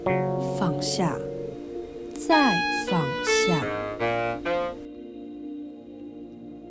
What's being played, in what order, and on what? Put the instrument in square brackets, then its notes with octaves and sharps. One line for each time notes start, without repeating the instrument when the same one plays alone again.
[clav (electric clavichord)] C#3 F#3
[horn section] G#5
B4
A4
G#2
A#2
F3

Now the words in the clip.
放下，再放下。